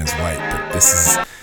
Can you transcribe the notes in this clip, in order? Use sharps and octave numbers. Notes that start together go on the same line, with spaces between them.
A#3 B3 A#4
D#5
D#2 G#3
C5 D#5
C4
F3 A3 C4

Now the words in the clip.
is white, but this is